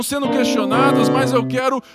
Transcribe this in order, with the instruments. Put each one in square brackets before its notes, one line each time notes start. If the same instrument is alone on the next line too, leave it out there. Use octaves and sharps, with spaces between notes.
[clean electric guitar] A#3 D4 D#4 [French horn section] C4
[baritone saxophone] B2 [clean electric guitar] D3
[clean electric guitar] C3